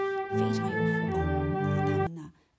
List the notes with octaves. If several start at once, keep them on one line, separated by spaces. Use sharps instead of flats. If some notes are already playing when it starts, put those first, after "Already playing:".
Already playing: G4
A2 E3 G4
A2 E3 A4
E2 D3 G4
G2 D3 G4